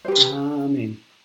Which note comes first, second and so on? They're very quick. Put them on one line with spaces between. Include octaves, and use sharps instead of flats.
C5 G4 B4